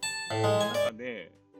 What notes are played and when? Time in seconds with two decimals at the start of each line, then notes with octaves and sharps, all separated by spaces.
0.03 A5
0.31 A2
0.44 G#3
0.61 G#5
0.74 D5